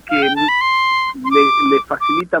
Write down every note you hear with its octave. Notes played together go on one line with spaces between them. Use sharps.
F5
G5
A5
B5
C6
C6
D6
D6